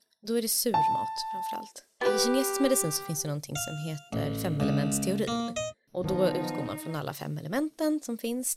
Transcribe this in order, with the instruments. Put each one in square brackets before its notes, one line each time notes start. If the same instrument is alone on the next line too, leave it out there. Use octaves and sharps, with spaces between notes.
[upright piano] A5
[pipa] B3 B4 [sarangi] G4
[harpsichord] F5
A1
C#2
A#3
D#5
[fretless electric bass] D#3 F#3 [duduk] F3 [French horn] B3 [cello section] D#4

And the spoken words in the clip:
Då är det sur mat framförallt. I kinesisk medicin så finns det någonting som heter femelementsteorin. Och då utgår man från alla fem elementen som finns.